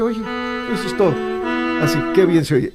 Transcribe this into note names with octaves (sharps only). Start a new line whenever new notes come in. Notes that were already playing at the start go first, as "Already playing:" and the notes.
Already playing: A4
B3
B4
A4
F#4
E4
A3 A4
F#4
B3 E4
C#4